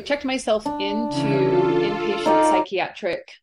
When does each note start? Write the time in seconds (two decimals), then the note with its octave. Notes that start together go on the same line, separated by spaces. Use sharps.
0.66 D4
1.08 C#3 E3 C#4
1.42 F4 A4
2.26 D#4 D5 G5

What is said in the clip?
checked myself into inpatient psychiatric,